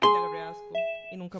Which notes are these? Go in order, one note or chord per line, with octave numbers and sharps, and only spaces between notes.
G#4 G#5 C6
E5 E7